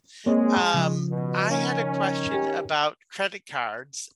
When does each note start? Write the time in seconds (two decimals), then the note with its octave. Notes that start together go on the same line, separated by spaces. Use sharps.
0.26 G#3 A#3 C4 C#5
0.74 C#3 F3
1.11 B2
1.50 D#3 C#4
2.34 G4